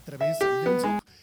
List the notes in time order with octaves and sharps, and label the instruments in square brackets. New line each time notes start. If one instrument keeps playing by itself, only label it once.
[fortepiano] E5
G4
B3
G#3